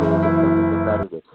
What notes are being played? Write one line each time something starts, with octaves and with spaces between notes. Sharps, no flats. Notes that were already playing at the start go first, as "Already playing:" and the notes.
Already playing: F#1 F#2 E3
E4